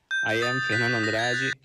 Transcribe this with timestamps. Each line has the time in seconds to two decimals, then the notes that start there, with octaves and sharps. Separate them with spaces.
0.11 G6
0.42 D#6 A6
0.72 F#6 B6
1.03 D#6 A#6
1.19 G#6
1.24 A6
1.34 F#6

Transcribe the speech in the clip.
I am Fernando Andrade.